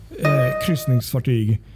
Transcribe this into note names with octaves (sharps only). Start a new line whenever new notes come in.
D#5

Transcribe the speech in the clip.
eh, kryssningsfartyg